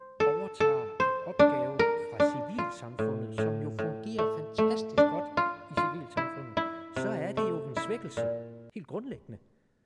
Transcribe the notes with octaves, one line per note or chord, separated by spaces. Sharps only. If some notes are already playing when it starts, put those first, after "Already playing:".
Already playing: C5
A4
A4
C5
D4
A#4
D4
F4
A2
A2
A2
A3
A3
D4
F4
F4
E4
E4
C3
A3
E4
A#2